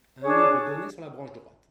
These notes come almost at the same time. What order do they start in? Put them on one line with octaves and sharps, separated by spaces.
C#5 G#4 D4